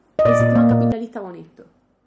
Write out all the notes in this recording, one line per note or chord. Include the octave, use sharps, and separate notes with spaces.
D#5
A#2 D5
A#2
A#3
A#2